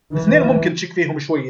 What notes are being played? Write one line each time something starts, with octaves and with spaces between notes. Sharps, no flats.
E3